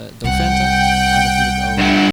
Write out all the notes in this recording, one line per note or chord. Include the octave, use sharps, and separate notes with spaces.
C2 F#5 G5
G2 E5 F#5